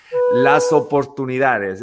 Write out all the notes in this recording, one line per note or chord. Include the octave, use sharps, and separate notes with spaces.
B4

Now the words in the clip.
las oportunidades.